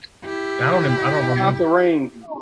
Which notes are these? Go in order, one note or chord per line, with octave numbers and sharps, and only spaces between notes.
E4 G4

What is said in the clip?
I don't. Even, I don't count the remember. ring.